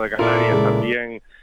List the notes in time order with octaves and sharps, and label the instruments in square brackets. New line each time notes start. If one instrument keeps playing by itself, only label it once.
[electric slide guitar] A#2 E4 A#4 [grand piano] F4 [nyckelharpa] A4 D5
[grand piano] C#3 G#3